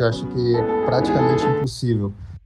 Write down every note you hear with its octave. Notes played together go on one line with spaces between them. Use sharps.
C#3 F#3 B3
A2 G#3 B3 A4
A4
G#4
G#2 E3 G#3 B3
G#4
A4
G#4
D3 A3 A4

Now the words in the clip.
Eu acho que é praticamente impossível.